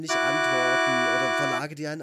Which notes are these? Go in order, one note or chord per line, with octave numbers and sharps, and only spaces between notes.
E4 F#4 D6 F#6